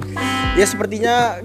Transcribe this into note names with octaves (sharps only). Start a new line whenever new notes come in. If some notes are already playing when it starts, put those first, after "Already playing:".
B3 C4 E4